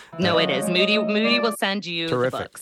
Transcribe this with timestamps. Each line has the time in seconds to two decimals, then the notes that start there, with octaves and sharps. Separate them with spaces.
0.12 E3
0.25 F3
0.32 D#5
0.38 F#3
0.50 G3
0.62 G#3
0.77 D#5
0.93 A3
1.24 G#3 D5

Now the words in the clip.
No, uh, it is. Moody Moody will send you Terrific, the books.